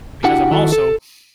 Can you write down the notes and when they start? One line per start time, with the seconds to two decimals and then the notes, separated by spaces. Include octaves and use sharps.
0.24 D4 E4 F#4 G4 F#5
0.51 D#3 E4 F#4 A4
0.72 A4